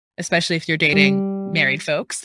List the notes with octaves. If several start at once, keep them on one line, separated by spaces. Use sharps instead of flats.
G3